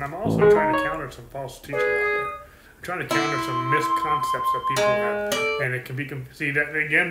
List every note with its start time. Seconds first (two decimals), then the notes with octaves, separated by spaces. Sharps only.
0.25 A1
0.41 G#3
0.56 D#4
0.73 C#5
1.73 G#4 B4 D5
2.02 D#6
3.11 E4 C6
4.77 G#3
5.32 A4 D5